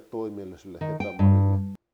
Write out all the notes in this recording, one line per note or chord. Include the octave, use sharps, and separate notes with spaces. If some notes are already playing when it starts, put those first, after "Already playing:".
D#3
G5
G2